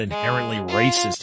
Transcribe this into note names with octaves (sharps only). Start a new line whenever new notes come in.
G#3
F4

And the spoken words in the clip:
inherently racist